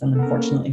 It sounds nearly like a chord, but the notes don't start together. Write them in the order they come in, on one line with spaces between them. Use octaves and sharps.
A4 B3 A#4 C#4 A#3